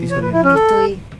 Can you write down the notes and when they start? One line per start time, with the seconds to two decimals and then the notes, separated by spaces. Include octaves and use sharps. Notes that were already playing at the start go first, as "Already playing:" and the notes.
0.11 C#5
0.22 B4
0.33 E4
0.44 C#4
0.55 A4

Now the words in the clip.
piso del Birla. me estoy...